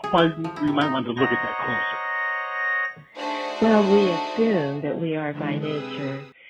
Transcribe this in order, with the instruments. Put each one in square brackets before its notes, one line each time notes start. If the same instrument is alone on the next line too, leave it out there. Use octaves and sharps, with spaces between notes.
[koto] G#4
E5
F3
E4
C3
D#4
[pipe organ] C5 C#5 D#5 F#5 A#5 A#6
[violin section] A3 D4 D#4 F#4 G#4 C5
[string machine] D3 E3 G#3 D4
C3 C4 G#4 B4 D#6 E6